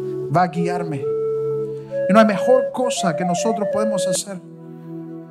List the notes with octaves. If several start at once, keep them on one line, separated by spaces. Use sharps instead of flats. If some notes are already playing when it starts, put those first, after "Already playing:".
Already playing: F#4
G#4
A4
C#5
C#5
C#5
F5
D5
F#5
F5
D5
F5
D5
C#5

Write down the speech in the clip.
va a guiarme. Y no hay mejor cosa que nosotros podemos hacer